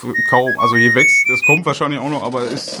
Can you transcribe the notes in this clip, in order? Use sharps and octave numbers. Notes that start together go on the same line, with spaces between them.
A#6
G#6
C#6
A#6
C#7
D7
D#7